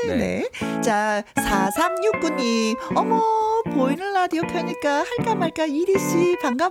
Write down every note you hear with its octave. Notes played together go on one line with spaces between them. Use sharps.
E3 A3 C#4
E3 A3 C#4 G#5
E5
F#3 B3 D4 C5
F#3 B3 D4
F3 A#3 D4
F3 A#3 D4 B4
D3 F#3 B3 D4
D3 F#3 B3 D4 C5
B4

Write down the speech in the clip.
네, 자, 4369님. 어머, 보이는 라디오 켜니까 할까 말까 이리씨, 반가,